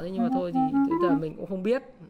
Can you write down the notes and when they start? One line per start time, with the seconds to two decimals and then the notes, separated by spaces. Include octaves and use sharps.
0.18 A#3
0.29 C4
0.53 C4
0.72 C#4
0.90 E4
0.98 F4
1.09 C#4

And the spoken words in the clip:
Thế nhưng mà thôi thì bây giờ mình cũng không biết.